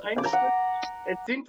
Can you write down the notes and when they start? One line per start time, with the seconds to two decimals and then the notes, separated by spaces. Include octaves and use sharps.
0.18 D6
0.26 A#5
0.33 F#5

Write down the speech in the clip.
einstimmen. Es sind